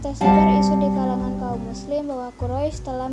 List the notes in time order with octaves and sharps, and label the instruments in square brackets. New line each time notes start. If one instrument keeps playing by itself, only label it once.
[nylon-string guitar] G3 C4 F5 F#5 A5